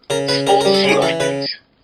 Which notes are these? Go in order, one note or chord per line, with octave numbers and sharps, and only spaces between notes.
C#3 A#4
C#3 B4
C#3 A#4
A#4
G3
A4
C#3 G#4
E3 A4
C#3 B4